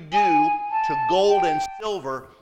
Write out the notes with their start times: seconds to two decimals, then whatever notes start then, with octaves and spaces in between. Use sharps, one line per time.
0.12 G#5
0.70 A5
1.27 G5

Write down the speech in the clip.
do to gold and silver